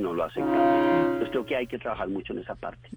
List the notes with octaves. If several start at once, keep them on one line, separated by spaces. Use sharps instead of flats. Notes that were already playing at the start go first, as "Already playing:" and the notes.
C#3 D#4 F4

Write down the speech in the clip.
no lo aceptable. Entonces creo que hay que trabajar mucho en esa parte.